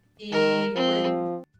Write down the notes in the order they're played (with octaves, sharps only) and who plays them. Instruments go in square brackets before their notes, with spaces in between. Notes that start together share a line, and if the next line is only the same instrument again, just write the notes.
[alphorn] D#3 [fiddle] A#4
[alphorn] F3 [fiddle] C4